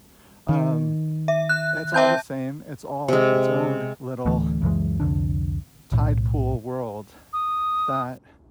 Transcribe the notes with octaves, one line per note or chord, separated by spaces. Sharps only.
D#3
E5
F#6
C4 E5 A5 G6
C3 G#3
D1 D2 E3 A3
C#2 F#2 E3 G#3
C2 F2 D3 D4
B1 A2
D#6